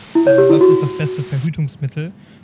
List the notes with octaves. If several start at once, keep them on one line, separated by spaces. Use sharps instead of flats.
E4
C#5
G4
E4
F#4